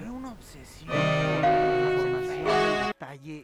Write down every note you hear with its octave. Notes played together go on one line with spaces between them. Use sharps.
C3 D#3 D5 D#5
F#4 C#5 F5
G#3 F#4 G#4 E5 D6